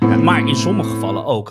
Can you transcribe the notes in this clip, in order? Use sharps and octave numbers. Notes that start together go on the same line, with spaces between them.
A2 B3 C4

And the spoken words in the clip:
ja. Maar in sommige gevallen ook.